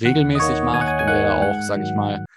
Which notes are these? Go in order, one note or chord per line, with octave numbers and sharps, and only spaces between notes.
D#2 F#5
D#5
D#3 A#3 D#4 C#5
D#2 G#5
F#5
G#5
G#5
D#3 A#3 D#4 F#5
G#2 F#5
D#3 F#3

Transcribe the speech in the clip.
regelmäßig macht und der da auch, sage ich mal,